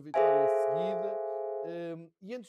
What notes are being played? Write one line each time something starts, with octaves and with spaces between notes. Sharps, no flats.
G#4 A4 C5 E5 F5 G#5